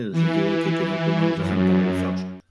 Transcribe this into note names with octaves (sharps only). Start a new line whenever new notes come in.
E3
F#2